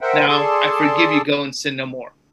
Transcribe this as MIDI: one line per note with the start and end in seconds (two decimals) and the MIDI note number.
0.01 0.26 70
0.01 0.26 72
0.01 0.26 76
0.01 0.26 78
0.01 0.26 79
0.28 1.22 68
0.28 1.22 69
0.28 1.22 74
0.28 1.22 81
0.28 1.22 84